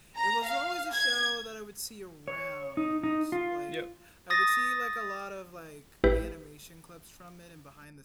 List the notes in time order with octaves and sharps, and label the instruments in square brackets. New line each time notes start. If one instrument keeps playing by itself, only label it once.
[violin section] A#5
F5
G#6
[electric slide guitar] C#5
D#4
D#4
F4
[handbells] D#6 A6 A#6
[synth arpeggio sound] A1 E4 G4 B4